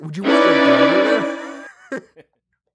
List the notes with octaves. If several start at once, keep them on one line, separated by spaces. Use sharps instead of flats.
C#4 D#4 E4 B4 D5